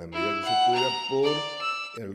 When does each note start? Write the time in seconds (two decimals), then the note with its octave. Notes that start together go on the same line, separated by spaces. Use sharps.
0.12 E4
0.44 F#5
0.74 A#5
1.23 D5
1.61 E6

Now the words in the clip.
la medida que se pueda por el